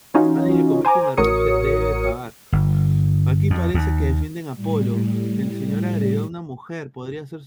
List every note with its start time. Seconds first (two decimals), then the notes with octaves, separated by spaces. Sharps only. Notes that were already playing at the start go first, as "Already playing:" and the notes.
0.14 E3 C#4 D#4 F4 F#4
0.85 C5 G#5 A#5 D6
1.17 A1 F#4 A#4 C#5 D#6 C#7
2.52 G1
3.50 F2
3.74 D#2
4.56 A2 G3